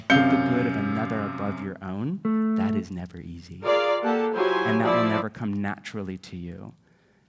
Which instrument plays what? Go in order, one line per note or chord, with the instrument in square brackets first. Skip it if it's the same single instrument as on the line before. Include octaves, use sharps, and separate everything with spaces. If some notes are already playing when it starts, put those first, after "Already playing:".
[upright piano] F#2 C3 F5 G6 C#7 G7
[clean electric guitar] A3
[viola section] F4 G#4 A#4 D5 F5
A#3 G4 A4 F#5 A5
F#3 E4 F4 G4 C5 G#5
F3 E4 D5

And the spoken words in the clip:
put the good of another above your own, that is never easy and that will never come naturally to you.